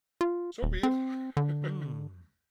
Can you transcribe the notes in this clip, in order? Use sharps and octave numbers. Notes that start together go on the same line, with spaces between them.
F4
D#1
C4
D3